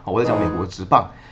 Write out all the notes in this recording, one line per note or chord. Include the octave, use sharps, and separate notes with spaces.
G#2 E3 G#3 D#4 G#4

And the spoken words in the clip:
我在讲美国职棒，